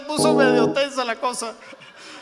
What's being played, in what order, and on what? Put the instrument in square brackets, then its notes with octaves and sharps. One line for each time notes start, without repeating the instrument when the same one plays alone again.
[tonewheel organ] D#3 B3 D#4 G#4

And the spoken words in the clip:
puso medio tensa la cosa.